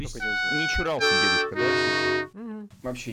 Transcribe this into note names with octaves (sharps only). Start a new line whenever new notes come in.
F#5
D4 F#4 A4 G5
F#2 C#3 D#4 F#4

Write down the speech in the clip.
есть только не узнаешь. Не чурался дедушка, да, CG? Вообще